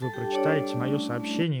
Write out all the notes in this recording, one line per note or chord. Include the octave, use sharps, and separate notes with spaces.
G3 A4 A5
D4 G4 G5
C#5
D4 F4 D5
G3
A3
C#4
E4
A3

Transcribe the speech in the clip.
вы прочитаете мое сообщение,